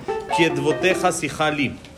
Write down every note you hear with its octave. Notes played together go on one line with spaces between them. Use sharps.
G4 A4
C#5 F#5 A5
D4 F4
G4 C5 D#5
F4
E4 G4